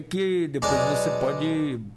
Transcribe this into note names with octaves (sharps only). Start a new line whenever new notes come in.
B1 G#3 D4 D5